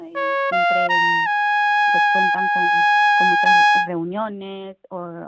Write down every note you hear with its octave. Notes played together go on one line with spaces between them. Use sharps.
C#5
F5
A#5
G#5
G#5
G#5